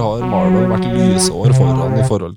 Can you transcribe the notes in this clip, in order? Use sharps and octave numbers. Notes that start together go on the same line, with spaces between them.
F#3
F#3
C3